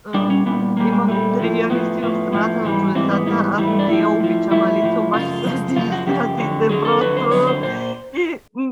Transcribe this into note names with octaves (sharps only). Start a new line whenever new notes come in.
A#2 G3 D4
C#4
A#2 G3 B3
A#2 G3 A#3
G#3
A#2 G3 A3
A2 F3
A2 F3 B3
A2 F3
A2 F3
G#2 E3 G3
G#2 E3 G3 C4
B3
G#2 E3 G3
G#2 E3 G3
A3
D4
A2 F3 E4
A2 F3
A2 F3 E4
A2 F3
F#2 C#3 F3 F4
F#2 C#3 F3
F#2 C#3 F3 F4
F#4
F#2 C#3 F3 G4
F2 D3 F#3
F2 D3 F#3 G#4
A4
F2 D3 F#3 B4
C5
F2 D3 F#3 C#5
C5
A#2 C5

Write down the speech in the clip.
имам три Алиси в страната на чудесата. Аз не я обичам Алиса, обаче заради иллюстрациите просто. И